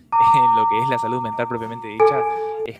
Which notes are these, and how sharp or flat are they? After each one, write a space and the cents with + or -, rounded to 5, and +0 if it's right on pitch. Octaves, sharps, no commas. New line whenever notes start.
A#5 -30 D6 +0
A4 +0 G#5 +0